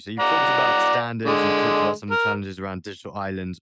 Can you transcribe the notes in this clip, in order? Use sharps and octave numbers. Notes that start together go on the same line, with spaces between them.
D5 F#5 A#5
D3 G#3
A#4